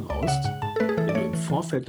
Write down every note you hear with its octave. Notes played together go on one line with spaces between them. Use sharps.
C#2 D5
E5
C#3 F#5
G#2 F#5
G#2 A5
A4
A3 B4
G#4
E3 A4
D5
A3 C#5
E3
E3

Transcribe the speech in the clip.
raus wenn du im Vorfeld